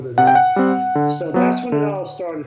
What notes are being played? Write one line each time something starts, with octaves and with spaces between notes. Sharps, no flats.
C3 F#5
G5
F#5
G3 C4
D3
F#3 B3
D3